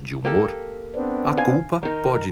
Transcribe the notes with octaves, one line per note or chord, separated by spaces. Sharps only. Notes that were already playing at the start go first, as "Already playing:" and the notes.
A#3 G4 A4
B3 C4 D4
F5 G#5
D#3 D#4 A#4